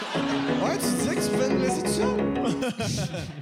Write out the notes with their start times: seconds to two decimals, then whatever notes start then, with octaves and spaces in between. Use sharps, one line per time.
0.15 E2 C#4
0.32 C#3
0.48 E2 B3
0.66 E2
0.83 E2 B3
0.99 C#3
1.17 E2 G#3
1.34 E2
1.51 C#2 F#3
1.68 B3
1.85 C#2 G#3
2.02 C#2
2.19 C#2 C#4
2.36 B2